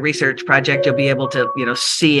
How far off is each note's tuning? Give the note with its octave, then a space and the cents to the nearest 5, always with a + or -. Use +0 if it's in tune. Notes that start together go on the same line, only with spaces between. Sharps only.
F4 +45
C#5 +0
C#6 +20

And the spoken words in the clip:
research project. You'll be able to you know see